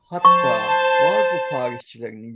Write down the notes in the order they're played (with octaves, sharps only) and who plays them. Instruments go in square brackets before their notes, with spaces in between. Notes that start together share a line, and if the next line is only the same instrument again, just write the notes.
[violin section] C5 A5 [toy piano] C#6